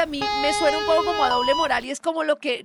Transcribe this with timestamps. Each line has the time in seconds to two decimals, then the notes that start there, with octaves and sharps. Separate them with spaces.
0.22 G#4
1.31 B5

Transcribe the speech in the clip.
a mí me suena un poco como a doble moral y es como lo que